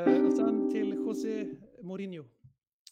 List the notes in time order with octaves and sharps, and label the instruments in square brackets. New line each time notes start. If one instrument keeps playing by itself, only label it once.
[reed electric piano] C4 D4 D#4 G4